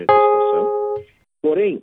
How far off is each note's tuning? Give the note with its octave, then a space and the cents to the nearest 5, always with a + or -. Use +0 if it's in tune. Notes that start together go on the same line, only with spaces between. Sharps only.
G#4 +0 C5 +30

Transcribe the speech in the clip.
de antecipação. Porém,